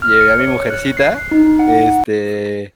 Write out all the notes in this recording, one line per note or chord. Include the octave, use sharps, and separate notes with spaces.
F6
C#7
C#5
F#6
C7
D#4
F#5